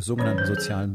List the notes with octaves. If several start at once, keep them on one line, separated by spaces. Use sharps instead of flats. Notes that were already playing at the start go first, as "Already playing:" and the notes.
D#3 F#3 C#4 C#5
C5
G#4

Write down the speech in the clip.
sogenannten sozialen